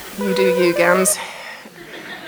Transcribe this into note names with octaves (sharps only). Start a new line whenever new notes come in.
B4
B4
C5
D5
D#5